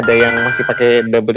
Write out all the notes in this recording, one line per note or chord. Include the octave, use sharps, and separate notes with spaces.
F6
D7
F#6
B6
G6